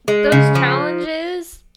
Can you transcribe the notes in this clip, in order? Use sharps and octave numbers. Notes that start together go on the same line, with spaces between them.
G#3
C#3
F3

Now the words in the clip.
those challenges